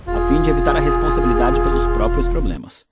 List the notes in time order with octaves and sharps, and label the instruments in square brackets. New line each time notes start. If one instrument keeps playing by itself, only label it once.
[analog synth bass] E1 [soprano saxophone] F4 [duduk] G#4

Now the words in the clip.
a fim de evitar a responsabilidade pelos próprios problemas.